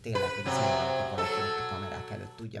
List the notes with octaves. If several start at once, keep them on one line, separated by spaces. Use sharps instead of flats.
B4
C3 F#3
F#3 A4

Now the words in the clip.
tényleg, hogy ez milyen, amikor valaki ott a kamerák előtt tudja